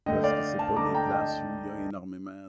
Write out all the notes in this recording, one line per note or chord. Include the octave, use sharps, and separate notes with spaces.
D3 A3 D#5 G5
D5 F5
F5 A5
D3 A3 A#5 D6
G5 A#5
D#5 G5